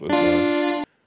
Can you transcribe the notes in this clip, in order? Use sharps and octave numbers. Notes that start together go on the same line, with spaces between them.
D4 F4